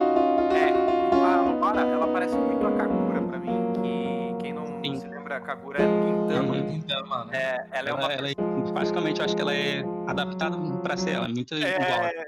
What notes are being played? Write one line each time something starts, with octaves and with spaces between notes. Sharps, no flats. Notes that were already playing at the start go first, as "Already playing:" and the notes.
Already playing: C#4 D#4 F4 F#4
C#4 F4
F4
F#4
F4
F#4
F4
F#4
C#4 F4
B3 D#4
B3 D#4
B3 D#4
A#3 C#4
G#3 B3
F#3 A#3
F3
F#3 A#3
F#3 A#3
F#3 A#3
F3 G#3
F3 G#3
F3 G#3
F3 G#3
F3
F#3
F3
F#3
F#3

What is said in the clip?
É, a Nobara, ela parece muito a Kagura para mim, que quem não, não, se lembra, a Kagura é do Gintama. Uhum. Gintama, né? É, ela, ela, é uma ela é, basicamente, eu acho que ela é adaptada para ser ela, é muito é, igual.